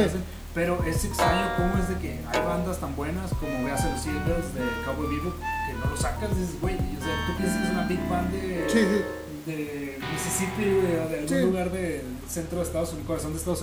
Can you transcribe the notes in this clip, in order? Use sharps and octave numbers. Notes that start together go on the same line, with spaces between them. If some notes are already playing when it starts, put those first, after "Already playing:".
B2 D#3 F#3 A#3
B2 G#3
D#5
G5
F#4
A#4
D6
A5
B4
G#2 A4 A#5 C#6 G6
G3 A3 D4 E4 G5 F6
G#3 C4 D4 E4
D#4 F#4 A4 A#4 C5 C#5
B2 G3 B3 F#4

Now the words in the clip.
hacen. Pero es extraño cómo es de que hay bandas tan buenas como veas los Silvers de Cowboy Bebop que no lo sacas, dices, güey, o sea, tú piensas que es una big band de, Sí, sí. de Mississippi, güey, o de algún lugar del centro de Estados Unidos, corazón de Estados